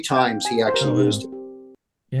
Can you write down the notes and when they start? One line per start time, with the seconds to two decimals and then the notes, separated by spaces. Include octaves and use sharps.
0.12 F5
0.16 C4 G5
0.45 G4 G#5
0.67 C5
0.74 G4 A#4
1.03 C4
1.32 G4